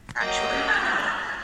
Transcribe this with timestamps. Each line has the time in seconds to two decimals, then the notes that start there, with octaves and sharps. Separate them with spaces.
0.21 F#3 A#3 D#5 G5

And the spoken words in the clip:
actually.